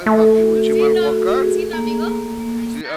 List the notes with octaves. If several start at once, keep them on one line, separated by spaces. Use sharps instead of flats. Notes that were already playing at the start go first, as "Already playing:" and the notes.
A3 A4
F#4
A4
F#4
G#4
A#3
A#3
A#3